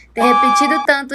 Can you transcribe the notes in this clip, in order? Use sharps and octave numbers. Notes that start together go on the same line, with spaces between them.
G#5 D6